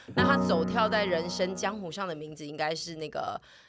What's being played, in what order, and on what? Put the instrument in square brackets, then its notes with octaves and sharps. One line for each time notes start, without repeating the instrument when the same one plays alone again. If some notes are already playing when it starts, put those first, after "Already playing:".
[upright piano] B1 F#2 D#6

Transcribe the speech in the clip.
那他走跳在人生江湖上的名字应该是那个。